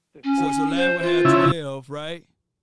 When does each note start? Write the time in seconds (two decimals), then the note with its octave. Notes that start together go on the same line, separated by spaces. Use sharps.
0.24 C#4
0.77 C5
1.02 F4
1.25 C#3 E4